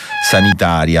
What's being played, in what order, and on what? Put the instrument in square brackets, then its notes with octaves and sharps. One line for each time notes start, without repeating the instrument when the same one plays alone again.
[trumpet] G#5